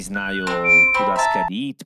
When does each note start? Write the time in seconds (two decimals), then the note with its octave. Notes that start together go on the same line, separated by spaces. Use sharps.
0.15 F#6
0.47 C4
0.64 D7
0.94 C4 B5
1.16 E5 A5 A#5